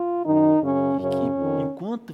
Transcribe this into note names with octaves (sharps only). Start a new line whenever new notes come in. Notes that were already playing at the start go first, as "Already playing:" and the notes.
Already playing: F4
F#2 D#3 D#4
F#2 C#3 C#4
F#2 C#3 C#4
F2 D#3